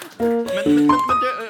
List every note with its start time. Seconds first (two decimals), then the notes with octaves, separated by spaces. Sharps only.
0.20 A#3
0.46 C#5
0.66 D3
0.89 C6
1.09 D#6